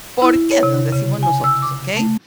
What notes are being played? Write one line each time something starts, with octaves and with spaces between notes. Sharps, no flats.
E4
C#5
C3
C#3
G#5
E6
D6
A3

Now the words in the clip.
¿Por qué? Nos decimos nosotros, ¿ok?